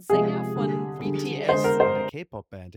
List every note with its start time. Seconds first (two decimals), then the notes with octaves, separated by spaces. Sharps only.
0.10 C3 F3 G#3 G#4
0.56 D3 G3
1.03 D3 G3
1.49 D3 G#3 C5
1.64 A#4
1.80 C5